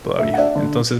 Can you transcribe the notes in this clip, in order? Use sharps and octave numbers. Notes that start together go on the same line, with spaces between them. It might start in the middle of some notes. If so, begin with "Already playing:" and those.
D2 E5
F#5
D4 E5
D3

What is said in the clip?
todavía. Entonces